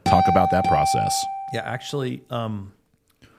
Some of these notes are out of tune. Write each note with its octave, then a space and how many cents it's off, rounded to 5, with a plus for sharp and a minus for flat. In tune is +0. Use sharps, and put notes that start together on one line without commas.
G5 -20
G5 -5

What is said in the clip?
Talk about that process. Yeah, actually, um,